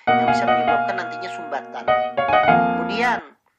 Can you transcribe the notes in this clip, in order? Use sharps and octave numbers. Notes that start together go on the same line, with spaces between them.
B2 A#3 D#5 F#5
F5 G#5
D#5 F#5
F5 G#5
D#5 F#5
C#5 F5
G#5
D#5 F#5
F#5
F2 F3 A#3 F5 G#5